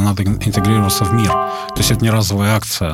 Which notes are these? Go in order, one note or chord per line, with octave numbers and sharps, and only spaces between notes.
F#1
G#3 G4 F5
E5 F#5 C6
G#1 C3 E3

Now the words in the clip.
надо ин- интегрироваться в мир. То есть это не разовая акция.